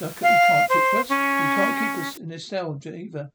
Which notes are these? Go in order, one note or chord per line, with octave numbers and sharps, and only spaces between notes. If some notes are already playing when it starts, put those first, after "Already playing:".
F5
C5
C#4